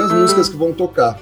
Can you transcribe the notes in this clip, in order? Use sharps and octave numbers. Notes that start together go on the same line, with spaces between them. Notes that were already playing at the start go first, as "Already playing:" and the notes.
Already playing: E6
A3
G3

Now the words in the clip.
as músicas que vão tocar.